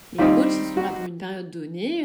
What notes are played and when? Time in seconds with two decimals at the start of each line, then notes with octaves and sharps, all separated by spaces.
0.18 D#3 G3 C4 D#4 F4
0.77 F#4